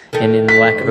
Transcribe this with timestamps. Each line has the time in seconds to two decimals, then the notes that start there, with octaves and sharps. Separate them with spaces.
0.13 D#3 A3
0.49 B6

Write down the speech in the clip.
And in lack of Mm-hmm.